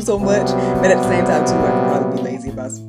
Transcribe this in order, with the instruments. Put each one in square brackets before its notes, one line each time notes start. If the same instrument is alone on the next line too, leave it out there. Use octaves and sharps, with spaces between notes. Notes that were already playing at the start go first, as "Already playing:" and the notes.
[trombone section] C3 F#3 G3 B3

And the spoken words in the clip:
so much, but at the same time too, I could probably be lazy about some